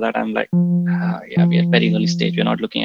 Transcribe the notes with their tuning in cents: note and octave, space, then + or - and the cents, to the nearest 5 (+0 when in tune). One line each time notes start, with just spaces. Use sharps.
F3 +5
F3 -25